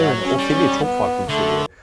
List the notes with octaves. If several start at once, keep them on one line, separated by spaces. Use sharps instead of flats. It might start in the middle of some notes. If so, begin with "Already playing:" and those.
Already playing: F#3
C#4
G3
C#4
B3
D3 A3